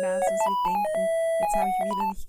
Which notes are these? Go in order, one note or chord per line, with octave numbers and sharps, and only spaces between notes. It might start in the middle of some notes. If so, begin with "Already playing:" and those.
Already playing: C#5
F#5
E5
A5
B5
A5
G#5
D#5
E5
G#5
E5
F#5
E5
B5
A5